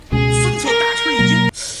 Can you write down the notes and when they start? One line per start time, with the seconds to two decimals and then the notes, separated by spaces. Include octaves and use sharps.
0.12 C#2 B2 G#3 C#4 G#4
0.65 A#4
1.19 B2 F#3 A#3